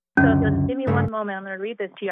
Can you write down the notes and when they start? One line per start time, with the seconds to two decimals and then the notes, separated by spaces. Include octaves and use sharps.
0.17 C#2 F#2 D3 C#4
0.87 G2 C#3 A3